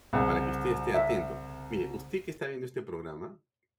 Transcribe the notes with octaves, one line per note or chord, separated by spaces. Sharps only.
C2 C#3 C5 F#5
E5